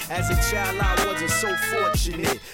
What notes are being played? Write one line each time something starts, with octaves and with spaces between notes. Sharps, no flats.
F5
A#4
G4
D#4
B4
E5
G#5
A4
D#5